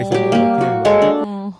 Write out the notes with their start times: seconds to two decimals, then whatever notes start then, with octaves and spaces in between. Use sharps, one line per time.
0.12 F#3 G4
0.32 A#3 G4
0.61 F#4
0.85 G#3 A4 C#5 C#6
1.02 D4